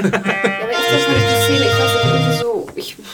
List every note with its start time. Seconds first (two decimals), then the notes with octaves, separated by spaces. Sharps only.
0.24 G3
0.73 F4 A#4 F5
1.16 G#2
1.72 G#2 D#5
2.03 B2 D#3 C4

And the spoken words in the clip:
Ja, aber insgesamt Ich fand ich nicht. die Szene, ich weiß nicht, irgendwie so, ich,